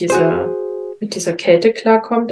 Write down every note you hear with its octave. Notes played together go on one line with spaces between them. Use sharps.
F#4 G#4 C5